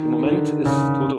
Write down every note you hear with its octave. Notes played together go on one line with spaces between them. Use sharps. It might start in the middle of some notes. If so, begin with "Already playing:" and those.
Already playing: D#3
D3
C#3